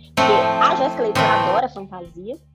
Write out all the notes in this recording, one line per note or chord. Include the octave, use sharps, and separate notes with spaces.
A2 F3 A3 C4
A2 E3 A3 C4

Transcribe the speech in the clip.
Porque a Jéssica Leitora adora fantasia.